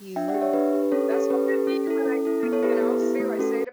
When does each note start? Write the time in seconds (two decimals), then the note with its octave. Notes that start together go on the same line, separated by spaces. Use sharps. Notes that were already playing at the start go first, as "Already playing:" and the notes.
0.16 D4 E5 G5
0.28 D5 F#5
0.34 G4
0.41 C#5 E5
0.53 D4 B4
0.73 G4
0.83 B4
0.92 C#4 A4 C#5
1.11 G4 A4 C#5
1.30 C#4 B4
1.48 G4 A4
1.67 C#4
1.87 E4 A4
2.06 C#4
2.25 E4 A4
2.43 B3
2.53 A4 C#5
2.63 E4 G4 B4
2.73 A4
2.81 B3 B4
3.00 E4 G4
3.20 A3
3.39 C#4 F#4 A4